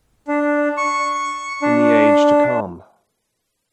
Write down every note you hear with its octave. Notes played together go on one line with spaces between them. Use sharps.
D4
C#6
D4